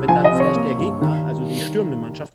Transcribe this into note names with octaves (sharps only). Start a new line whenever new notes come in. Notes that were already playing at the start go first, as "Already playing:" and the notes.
Already playing: C2
F3 G#5
D#5
C4
C#5
A#3
G2
D#3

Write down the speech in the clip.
wenn dann vielleicht der Gegner, also die stürmende Mannschaft,